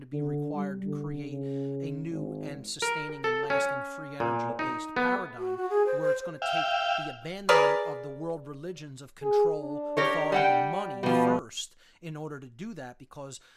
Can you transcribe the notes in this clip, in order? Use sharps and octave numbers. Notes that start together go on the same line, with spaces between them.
D3
G3
D3
C#3
G#1
A#4
A4
C#4
A#2
D#4
B3
F#4
F#4
G#4
C5
C5
E5 F5 G5
G#4 A#4 B4 D5
G#4
D4
G4 A#4 C#5
G3 F#5 G5
B2 F3 G3